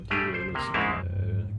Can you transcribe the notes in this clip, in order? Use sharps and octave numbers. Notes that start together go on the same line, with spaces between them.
G3 A3 G4 G#4
C5
C3 A#3
G#2 C#3 G#3 A#3 C4 E4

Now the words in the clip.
derailet sin øh,